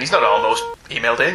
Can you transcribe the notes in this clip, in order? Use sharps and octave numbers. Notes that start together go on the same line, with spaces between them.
A#4